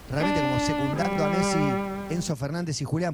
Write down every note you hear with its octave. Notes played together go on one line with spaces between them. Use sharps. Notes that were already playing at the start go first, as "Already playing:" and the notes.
D4
G3